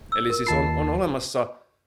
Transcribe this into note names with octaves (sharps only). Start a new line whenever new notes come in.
E6
A#4
D#2 F4 A5 C7